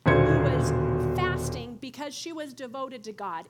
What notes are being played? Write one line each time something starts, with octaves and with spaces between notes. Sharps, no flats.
D#1 B2 D3 C5 G#6 C#7